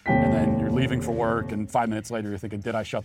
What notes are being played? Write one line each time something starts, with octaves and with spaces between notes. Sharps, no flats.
F1 D#2 G5 B6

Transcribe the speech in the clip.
and then you're leaving for work, and five minutes later you're thinking, "Did I shut